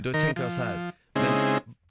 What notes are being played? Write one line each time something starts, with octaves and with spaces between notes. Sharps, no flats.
D#3 A#4
F3
C#3 G#3 C4 D#4 E4 G#4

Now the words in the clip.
då tänker jag så här, men